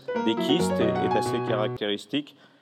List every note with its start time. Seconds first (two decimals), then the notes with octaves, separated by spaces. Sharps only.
0.08 B4
0.15 A#3 A#4
0.37 F#3 E4
0.49 F#4
0.59 F#2 A#4
0.70 C#5
0.81 B2 D#5
0.95 F#5
1.03 B2
1.11 G#5
1.26 B2
1.47 B2